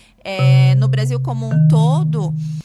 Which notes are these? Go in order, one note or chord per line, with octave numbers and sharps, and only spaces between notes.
C3
D#3